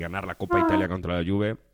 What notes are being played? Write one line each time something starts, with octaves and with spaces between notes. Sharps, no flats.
F4
E4
D#4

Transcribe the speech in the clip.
ganar la Copa Italia contra la Juve